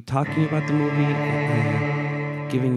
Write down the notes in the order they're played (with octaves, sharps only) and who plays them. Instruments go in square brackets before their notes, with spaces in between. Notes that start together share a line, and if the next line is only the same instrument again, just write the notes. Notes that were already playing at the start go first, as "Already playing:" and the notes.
[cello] A2 D3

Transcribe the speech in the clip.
talking about the movie, uh, giving